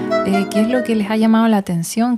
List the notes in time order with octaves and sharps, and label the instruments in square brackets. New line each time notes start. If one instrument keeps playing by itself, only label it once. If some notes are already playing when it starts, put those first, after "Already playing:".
Already playing: [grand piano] B2 G#3 B3 D#4 F#4
[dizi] E5
F5
E5
E5
D#5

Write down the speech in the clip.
eh, ¿Qué es lo que les ha llamado la atención?